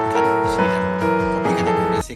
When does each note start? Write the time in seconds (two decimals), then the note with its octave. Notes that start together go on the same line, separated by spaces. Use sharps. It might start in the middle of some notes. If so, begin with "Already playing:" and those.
Already playing: F#2 A2 F#3 A4
0.15 A2 A#4
0.58 F#2 B4
1.02 E3 A#4
1.45 F2 G#4
1.67 A4